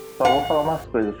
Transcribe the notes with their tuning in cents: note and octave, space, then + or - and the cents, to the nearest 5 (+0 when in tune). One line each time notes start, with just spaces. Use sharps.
F#5 -45